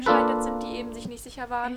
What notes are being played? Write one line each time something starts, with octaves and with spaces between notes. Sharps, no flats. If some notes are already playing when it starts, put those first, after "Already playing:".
A#3 D4 F4 A4 B4